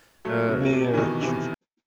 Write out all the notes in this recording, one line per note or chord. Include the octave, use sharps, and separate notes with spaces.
F#3 A3
B2
C3
E3
B2 D#3
C3 E3